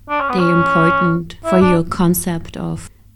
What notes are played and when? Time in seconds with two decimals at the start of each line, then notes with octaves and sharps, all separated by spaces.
0.09 D4
0.20 C#4
0.30 B3
0.39 C#4
1.45 E4
1.61 D4